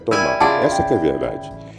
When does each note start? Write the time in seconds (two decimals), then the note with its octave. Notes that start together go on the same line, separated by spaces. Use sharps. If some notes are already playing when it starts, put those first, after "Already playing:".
0.11 G3 E4 A#4 G#5
0.40 C#3 E4 F4 G#4 D5 F#5 A5
0.72 G5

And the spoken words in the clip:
tomar. Essa que é a verdade.